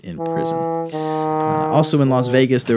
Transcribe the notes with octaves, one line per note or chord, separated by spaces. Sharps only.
E3
D#3
B2